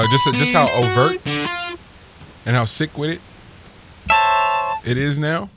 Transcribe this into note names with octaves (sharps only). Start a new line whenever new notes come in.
B5
B3
C5
F#4
D3
F4
C5 C#5 E5 A5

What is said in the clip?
Uh, just just how overt and how sick with it it is now.